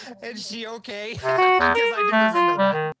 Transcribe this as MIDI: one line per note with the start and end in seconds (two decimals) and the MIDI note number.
1.24 1.36 48
1.38 1.58 66
1.60 1.70 40
1.75 1.90 70
1.97 2.08 68
2.12 2.28 57
2.34 2.52 65
2.58 2.71 55
2.73 2.89 51